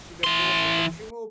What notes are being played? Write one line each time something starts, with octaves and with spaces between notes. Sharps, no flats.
E3 C6